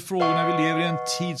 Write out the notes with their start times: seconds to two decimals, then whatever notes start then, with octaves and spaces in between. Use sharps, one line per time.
0.20 B4 D#5 F#5 C#6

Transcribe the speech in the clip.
frågor när vi lever i en tid